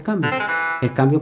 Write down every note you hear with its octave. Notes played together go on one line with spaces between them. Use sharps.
D3
C4
G#3
E3